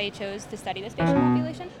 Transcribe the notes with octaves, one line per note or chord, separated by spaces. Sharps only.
E3
C#4
B2